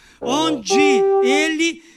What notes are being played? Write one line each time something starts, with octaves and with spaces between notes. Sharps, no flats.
C#2
G4